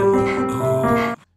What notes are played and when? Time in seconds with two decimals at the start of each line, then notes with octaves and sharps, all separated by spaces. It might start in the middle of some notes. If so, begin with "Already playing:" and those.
Already playing: G3
0.13 C4
0.37 C4
0.60 C3
0.83 A#3